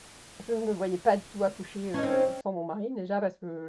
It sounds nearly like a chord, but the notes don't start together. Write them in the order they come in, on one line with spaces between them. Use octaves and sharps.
C#4 D#4 C4